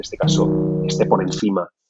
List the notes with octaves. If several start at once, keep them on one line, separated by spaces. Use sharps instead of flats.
D#3 F#3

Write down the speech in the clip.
este caso, esté por encima